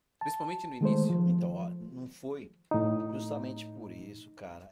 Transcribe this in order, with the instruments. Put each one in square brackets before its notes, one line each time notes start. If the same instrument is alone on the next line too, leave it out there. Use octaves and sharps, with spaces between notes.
[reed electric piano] A5
D#3 G#3 A3 C5
F3
A2 D#4